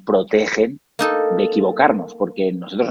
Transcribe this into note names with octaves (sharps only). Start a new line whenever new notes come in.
A#3 D#4 A4